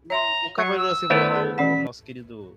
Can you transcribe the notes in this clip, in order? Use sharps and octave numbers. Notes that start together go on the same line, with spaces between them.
C#5 E5 A#5 C6
F#3 C#6
E6
D#3 A3 B3 E4 C#5
G#4
E3 C#4 F#5 B6